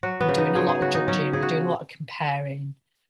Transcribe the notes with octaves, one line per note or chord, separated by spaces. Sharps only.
F#3 F#4
B3
C#3
D#4
F#3 G#4
G#4
C#3 F#4
D#4
F#3 C#4
C#3 G#4
F#4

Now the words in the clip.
we're doing a lot of judging, we're doing a lot of comparing,